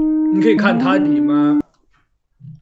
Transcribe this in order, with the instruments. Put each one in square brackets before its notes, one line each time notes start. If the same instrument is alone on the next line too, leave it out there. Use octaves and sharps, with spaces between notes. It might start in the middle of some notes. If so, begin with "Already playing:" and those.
Already playing: [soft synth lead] D#4
G#3
A#3
C4
D4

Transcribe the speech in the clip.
你可以看他里面。